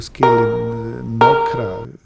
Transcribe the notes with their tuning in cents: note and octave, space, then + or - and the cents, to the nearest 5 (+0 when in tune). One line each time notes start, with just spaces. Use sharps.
A#4 +0
A#4 -15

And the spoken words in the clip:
skilin nokkra